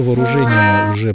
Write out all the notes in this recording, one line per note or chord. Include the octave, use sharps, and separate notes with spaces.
A#3
C4 D#4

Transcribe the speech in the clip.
вооружения уже